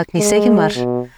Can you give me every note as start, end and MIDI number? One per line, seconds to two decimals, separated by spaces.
0.18 0.68 56
0.76 0.99 47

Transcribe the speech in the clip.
ik niet zeggen, maar